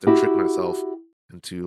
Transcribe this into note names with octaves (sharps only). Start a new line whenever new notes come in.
E4 F#4 G4